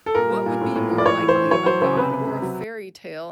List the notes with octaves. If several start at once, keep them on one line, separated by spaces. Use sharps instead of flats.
A4
A#2 A#4
G3
A#2
A2
A2
F3
D5
A2 C#5
E3
C5
E3
F#3 C#5
F#3 C5
C#3 C5
C3 B4
C3
C3
F#3